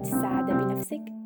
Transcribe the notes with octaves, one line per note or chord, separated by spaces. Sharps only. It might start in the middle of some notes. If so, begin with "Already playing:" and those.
Already playing: C3 D#3 G3
C4
C4
C3 G3 C4